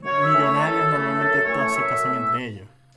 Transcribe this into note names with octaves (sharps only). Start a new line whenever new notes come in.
F#2 C#5
E5
E3 A3
C#5
F#2 A4
E3 A3 A4
F#2 A4
E3 A3 C#5
F#2 E5
E3 A3